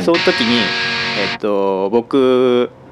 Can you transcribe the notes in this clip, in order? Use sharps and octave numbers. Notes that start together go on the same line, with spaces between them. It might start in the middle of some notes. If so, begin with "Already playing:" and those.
F#3 A#3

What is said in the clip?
でその時にえっと僕